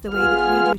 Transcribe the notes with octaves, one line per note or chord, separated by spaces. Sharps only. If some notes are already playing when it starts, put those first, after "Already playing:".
B3 F4 G#4 F6